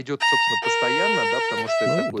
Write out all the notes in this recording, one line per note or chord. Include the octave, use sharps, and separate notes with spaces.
A#5
A#4
E5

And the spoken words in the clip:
идет, собственно, постоянно, да, потому что это Ну, такое